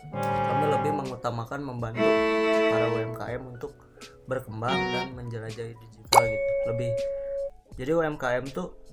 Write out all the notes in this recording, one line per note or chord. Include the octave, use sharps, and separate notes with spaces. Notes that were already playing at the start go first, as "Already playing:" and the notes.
A2 D3 G3 C#4 C5 G#5
A3 E4
F#3 B3 A#4
C#5